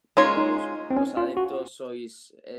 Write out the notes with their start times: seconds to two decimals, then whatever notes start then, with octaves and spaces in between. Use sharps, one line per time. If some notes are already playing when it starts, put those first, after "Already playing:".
0.17 G#3 C#4 D#4 F4 A#4 C#5
0.37 D#4
0.90 C4
0.97 C#4
1.17 F4
1.37 F#4